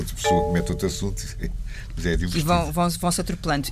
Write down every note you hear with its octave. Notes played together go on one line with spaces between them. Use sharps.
A4 D5 G#5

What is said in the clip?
outra pessoa que mete outro assunto. Mas é e vão, vão, vão se atropelando.